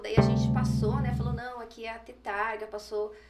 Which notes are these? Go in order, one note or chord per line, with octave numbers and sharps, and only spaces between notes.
D2 C3 G3 A3